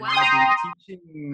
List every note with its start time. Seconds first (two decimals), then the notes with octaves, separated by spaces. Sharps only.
0.08 C6
0.12 D#6
0.16 G5
0.21 A#5